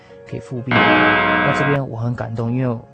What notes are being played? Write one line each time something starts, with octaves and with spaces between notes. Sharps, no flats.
B1 G#2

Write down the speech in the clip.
可以复辟我。那这边我很感动，因为